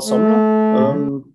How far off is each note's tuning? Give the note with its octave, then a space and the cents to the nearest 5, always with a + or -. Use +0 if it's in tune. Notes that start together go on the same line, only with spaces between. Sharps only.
A3 -25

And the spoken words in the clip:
Sammler. Ähm,